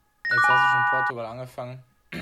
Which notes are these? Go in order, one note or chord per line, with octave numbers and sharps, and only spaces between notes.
A#6
F#6
D6
G#5
B5